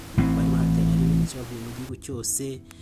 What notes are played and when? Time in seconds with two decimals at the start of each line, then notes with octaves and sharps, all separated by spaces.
0.17 A1 E3 C4